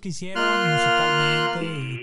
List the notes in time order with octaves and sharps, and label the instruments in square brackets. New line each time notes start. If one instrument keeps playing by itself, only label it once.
[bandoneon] A#3 F4 C6 F6 F#6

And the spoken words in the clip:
que hicieron musicalmente y